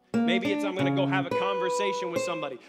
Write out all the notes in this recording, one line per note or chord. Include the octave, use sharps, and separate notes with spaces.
A#3
D4
C#3
B4
C5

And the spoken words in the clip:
Maybe it's I'm gonna go have a conversation with somebody.